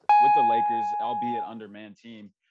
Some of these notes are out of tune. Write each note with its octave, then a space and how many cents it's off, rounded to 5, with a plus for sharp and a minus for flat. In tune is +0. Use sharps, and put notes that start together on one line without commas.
G#5 +5